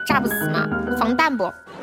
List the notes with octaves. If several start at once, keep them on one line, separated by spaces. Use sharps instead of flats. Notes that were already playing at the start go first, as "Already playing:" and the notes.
Already playing: F#6
C#2
G#3
G#6
D#3 F#6
G#3 F6
D#2 F6
B3 F#6